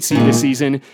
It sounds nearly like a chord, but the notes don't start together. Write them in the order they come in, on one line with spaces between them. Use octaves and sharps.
D#3 A#2 G#3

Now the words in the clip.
see this season.